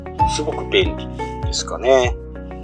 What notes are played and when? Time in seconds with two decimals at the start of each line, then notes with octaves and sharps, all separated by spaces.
0.18 D#4 A5
0.52 A4
0.85 D#4
1.19 A4